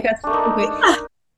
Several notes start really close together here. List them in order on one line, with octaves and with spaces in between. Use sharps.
D4 A3 A#3 D#4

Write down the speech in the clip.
gaat voelen. Ja.